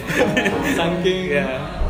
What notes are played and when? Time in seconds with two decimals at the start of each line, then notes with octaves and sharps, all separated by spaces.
0.21 G#2 G#3 D#4 G#5
0.37 F5
0.47 G#4
0.51 F1 D#2 D#3 C#4 A#4
0.83 F3 C#5